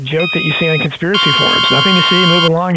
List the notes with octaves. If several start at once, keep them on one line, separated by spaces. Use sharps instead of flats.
D#6
C6 C#6 F6 G6